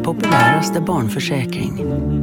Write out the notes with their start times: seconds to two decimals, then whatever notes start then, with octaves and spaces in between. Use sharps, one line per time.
0.23 E4
0.32 C#4
0.40 A4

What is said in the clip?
populäraste barnförsäkring.